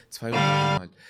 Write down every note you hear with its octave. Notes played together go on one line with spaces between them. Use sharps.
D3 G3 F5